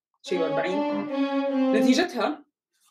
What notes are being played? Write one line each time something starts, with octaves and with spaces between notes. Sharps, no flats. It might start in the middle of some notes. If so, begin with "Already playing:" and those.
C#4
D4
C#4
C4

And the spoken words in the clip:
شيء 40 نتيجتها